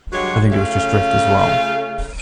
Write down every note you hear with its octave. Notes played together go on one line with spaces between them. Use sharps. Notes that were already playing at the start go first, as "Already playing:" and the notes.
G2 F#3 G#3 F#4 G4 C#5
C#3 A3 C#4 F4 F5